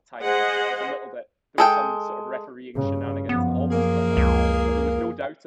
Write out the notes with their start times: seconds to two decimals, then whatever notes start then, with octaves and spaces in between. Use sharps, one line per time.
0.21 G#4 C5 D#5 F#5
1.58 G#3 A4 G5
2.75 G2 C#3
3.29 F#2 F3 B3
3.71 A#3 G#4
4.17 C#2